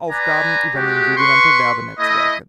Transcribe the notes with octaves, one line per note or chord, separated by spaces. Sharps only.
B4 D5 G#5 A#5
G#3 F#4 G4
B4 C6 C#6
A3 E4 D#5